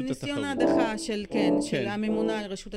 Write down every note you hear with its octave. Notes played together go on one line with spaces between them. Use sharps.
G2 D3 G3 C#4 E4
C#3 E3 A3 D4
G2 E3 A3 E4